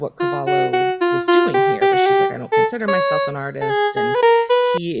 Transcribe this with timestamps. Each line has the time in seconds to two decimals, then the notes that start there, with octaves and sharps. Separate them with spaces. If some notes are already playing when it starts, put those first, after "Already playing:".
0.20 F4
0.47 F#4
0.73 F#4
1.01 F4
1.28 F4
1.54 G4
1.82 G4
1.93 F#4
2.06 G4
2.52 A4
2.88 C#5
3.61 A4
3.69 G#4
3.96 G#4
4.15 B4
4.23 A#4
4.50 B4